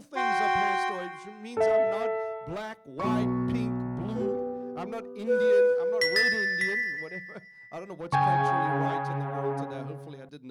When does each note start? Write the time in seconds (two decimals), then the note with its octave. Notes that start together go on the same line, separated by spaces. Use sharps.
0.16 F#4 G5 C6
1.57 A4 E5
3.00 B1 C#6
4.16 B3 G4
5.28 B4
6.01 B6
6.16 A6
6.61 B6
8.12 C#3 G5 G#5 C#6